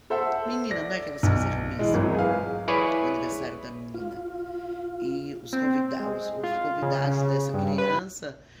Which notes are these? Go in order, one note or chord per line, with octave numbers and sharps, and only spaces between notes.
A4 C5 E5 F#5
D5 A#6
B1
E3 G#3
G#1 E3 F#3
G#4 B4 F5
E4 G#4 B4 C#5 D5
F4
C4
G#3
F4
C#3
C#3
G2
B4